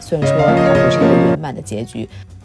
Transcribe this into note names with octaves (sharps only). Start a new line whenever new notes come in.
C#3 D#5
F5
F3 A#3 C#4
D#5
C#5
C#3 D#5
F3 A#3 C#4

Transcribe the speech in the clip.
虽然说它不是一个圆满的结局，